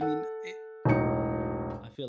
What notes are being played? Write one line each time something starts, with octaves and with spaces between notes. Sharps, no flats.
A4 F#5
E1 B1 A2 D#4 C#7